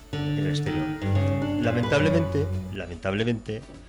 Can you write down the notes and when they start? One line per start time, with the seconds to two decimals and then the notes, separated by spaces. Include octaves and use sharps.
0.13 D3
0.66 D#3
1.01 G2
1.15 C#3
1.42 D4
1.63 A#2
1.83 B4
1.99 F#2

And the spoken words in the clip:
en el exterior. Lamentablemente, lamentablemente,